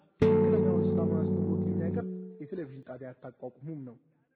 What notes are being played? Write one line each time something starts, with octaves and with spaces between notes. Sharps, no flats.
G2 D#3 F#3 A#3 A4